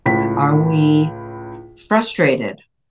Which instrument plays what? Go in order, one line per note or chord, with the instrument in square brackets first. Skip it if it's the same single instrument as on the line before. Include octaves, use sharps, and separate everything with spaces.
[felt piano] C#2 A2 B6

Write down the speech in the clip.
Are we frustrated?